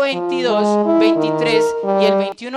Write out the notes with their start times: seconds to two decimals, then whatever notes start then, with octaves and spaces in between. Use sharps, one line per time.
0.13 F3
0.48 G#3
0.86 E4
1.16 D#3
1.51 A#4
1.84 G3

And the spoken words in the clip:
22, 23 y el 21